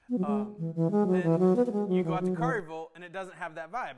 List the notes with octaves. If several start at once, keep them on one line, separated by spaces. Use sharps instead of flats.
B3
F#3
G#3
E3
E3
G#3
F#3
E3
F#3
B3
B3
G#3
F#3
E3
F#3
E3